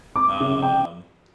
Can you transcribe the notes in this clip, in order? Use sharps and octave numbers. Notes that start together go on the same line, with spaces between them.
D6
C#3
G5